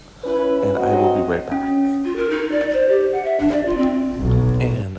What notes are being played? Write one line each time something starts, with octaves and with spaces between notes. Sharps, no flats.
C#4 E4 B4
A2 F#3 C4 F#4 D#5
C#4
F4
A#4
D#4
D5
C5
G4
F#5
E5
D4
D5
F4
C4
B1